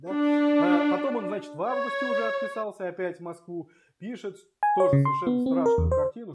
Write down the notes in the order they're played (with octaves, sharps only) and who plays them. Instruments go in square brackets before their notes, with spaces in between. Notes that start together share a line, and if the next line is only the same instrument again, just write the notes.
[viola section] D4
C#5
[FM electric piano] G#5
C#5
C#3
C6
B3
C4
A#4
E2
C5